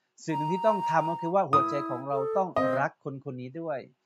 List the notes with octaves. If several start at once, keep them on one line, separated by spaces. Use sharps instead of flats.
A#5
E4 D#6
A4
C4 D#5